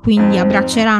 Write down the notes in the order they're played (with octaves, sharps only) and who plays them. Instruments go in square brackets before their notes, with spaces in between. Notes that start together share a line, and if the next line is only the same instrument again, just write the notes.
[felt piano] F2 G#2 [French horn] C4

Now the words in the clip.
Quindi abbraccerà